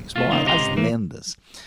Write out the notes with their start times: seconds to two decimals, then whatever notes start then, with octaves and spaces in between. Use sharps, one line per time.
0.16 A3 F4
0.32 C#3 A#3 D#4 F4
0.46 C#2 C3 G4 D#5 A#5 C6
0.77 E3 A#3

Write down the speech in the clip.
isso? Bom, as lendas